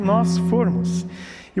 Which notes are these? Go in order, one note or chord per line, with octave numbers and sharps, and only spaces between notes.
F2 F#3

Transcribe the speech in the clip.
nós formos. E